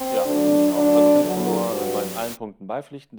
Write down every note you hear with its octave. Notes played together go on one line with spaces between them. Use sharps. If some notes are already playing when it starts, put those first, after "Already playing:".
Already playing: C4
D2 D3 F#3 D4
D2 D3 F#3 D4
E2 D3 F#3
G2 F#3